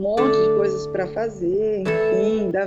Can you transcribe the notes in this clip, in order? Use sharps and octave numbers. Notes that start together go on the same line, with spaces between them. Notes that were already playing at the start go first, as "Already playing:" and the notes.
D3 A3 D4
E3 A3 E4 A4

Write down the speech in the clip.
monte de coisas para fazer, enfim, da